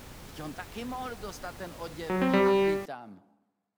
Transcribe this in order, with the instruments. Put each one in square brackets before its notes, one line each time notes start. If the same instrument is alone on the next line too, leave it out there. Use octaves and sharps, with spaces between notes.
[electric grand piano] F#3
C4
G3